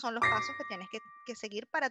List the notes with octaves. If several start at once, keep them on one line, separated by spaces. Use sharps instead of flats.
D6 A#6 C7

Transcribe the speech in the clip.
son los pasos que tienes que, seguir para